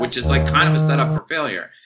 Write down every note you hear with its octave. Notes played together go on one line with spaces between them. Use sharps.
D#2
D#3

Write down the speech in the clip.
which is like kind of a setup for failure